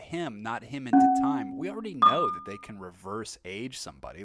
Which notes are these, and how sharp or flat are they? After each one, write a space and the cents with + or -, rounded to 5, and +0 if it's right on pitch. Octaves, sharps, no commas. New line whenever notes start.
C#4 -35
D#6 -45